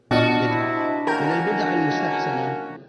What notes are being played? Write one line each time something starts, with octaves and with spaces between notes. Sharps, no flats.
A#2 B3 D4 F#4 D#5 A5 F6
C3 E4
A#3 C#4 F#4 A#4 G5 A#5 G6